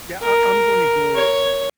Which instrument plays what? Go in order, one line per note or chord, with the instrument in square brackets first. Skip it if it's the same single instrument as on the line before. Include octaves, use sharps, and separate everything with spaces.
[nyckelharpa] A#4
C#5